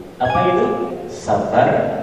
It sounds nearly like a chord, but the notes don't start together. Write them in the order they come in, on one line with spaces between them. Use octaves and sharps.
G#6 G#5 D6